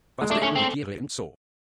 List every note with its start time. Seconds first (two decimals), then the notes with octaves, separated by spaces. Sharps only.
0.21 G#3
0.30 A3 D4
0.43 C#4
0.56 C4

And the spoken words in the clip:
Was denken die Tiere im Zoo?